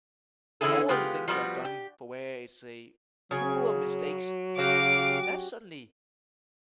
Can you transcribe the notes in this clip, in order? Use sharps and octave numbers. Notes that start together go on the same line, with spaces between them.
D3 E3 C#4 E4 G#4 A4
C#3 G#3 B3 F4 G4
F3 G3 B3 F#4
G4
C#3 F#3 G#5
C#3 C#4 F#4 G4 F5 D6